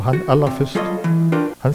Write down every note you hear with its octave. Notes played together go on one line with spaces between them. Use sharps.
F#4
C3
F#3 G3 F4 A4 C#5 D#5
E3
D4 F4 G4 A#4 B4